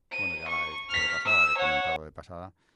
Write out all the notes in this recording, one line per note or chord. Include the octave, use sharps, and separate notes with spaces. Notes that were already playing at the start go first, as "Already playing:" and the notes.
D#7
C#6
F6 B6
E6
C#5 F#5